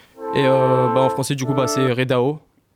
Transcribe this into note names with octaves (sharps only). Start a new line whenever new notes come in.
C4 E4 A4 C5
D4 A4 E5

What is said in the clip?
Et euh, bah, en français, du coup, bah, c'est Redao.